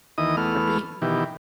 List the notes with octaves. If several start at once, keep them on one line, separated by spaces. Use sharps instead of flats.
D#2 E3 D#5 D#6
E2 A3 B3 F6
B2 D#3 E3 G4